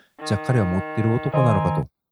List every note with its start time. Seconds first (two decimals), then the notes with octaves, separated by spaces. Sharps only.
0.19 D#3
1.34 D#3 C4 D#4 G#5